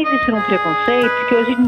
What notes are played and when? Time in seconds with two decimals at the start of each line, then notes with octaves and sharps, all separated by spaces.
0.05 D#5
0.34 G#4
1.03 B4